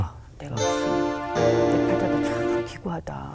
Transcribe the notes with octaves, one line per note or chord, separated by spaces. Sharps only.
D4 F4 A4 C5
E2 A#2